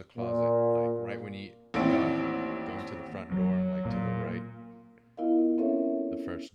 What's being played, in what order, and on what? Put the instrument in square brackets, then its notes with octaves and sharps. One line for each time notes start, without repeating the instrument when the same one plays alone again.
[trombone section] A#2
[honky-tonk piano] A1 D#2 C4 E4 D5 D7
[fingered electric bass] F#3
A#2
[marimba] B3 E4 F4 A#4 D#5 F5
C4 C#4 A4 A#4 C#5 E5